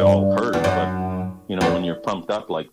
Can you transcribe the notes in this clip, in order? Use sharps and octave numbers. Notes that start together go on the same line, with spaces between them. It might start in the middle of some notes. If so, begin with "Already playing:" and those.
Already playing: G2
E2
F#2
E2